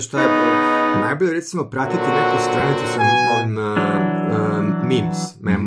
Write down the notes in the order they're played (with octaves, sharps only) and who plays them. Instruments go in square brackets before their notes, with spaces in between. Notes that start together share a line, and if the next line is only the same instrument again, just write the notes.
[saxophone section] C#3 B3 D#4
[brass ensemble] A#2 D3 F#3 C4 F#4
B2 G#5
[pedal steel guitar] E3 F#3 D4